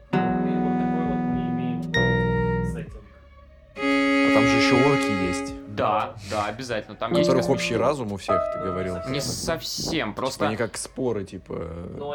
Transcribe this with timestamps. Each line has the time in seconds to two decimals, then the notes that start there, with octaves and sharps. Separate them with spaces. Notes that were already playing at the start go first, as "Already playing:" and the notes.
0.13 E2 F#3 G#3 B3
1.94 B1 A#4 A#6
3.79 C#4 G#4
7.11 F3 D5
8.28 D#5 E5 D#6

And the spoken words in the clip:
Вот. И вот такой вот мы имеем, в принципе, сеттинг. А там же еще орки есть, Да, да, обязательно. Там у есть которых общий разум у всех, ты Ну, говорил. не совсем, Типа просто они как споры, типа...